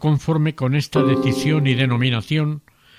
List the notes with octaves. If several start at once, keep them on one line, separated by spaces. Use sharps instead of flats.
C#3 F#3 C4 C#4 G4 D6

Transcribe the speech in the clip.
conforme con esta decisión y denominación,